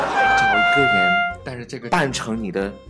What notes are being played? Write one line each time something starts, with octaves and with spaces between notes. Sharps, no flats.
G5
F5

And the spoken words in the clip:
找一个人但是这个扮成你的